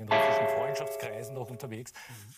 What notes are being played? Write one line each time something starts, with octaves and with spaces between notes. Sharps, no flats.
G4 G#4 C#5 E5 F5 A5